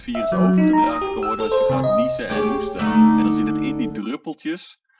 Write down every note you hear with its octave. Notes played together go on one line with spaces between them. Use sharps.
E5
F#3
D#4
A#5
D#6
G4
E6
A4
C5
C3
D#5
G4 G#4 C#5
D3 A3 D#4